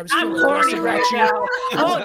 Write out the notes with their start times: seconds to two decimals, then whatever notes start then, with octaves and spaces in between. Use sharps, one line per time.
0.09 E4
0.37 B4 F#6
0.58 E6
0.64 E4
0.92 B4
0.98 B5
1.19 B4 A5
1.40 B5
1.47 B4
1.60 C6
1.74 D4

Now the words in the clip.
I'm, just feeling aggressive at you." oh,